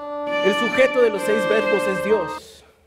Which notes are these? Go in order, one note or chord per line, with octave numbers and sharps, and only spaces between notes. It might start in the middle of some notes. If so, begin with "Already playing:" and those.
Already playing: D4
D5
D4
C5
D#4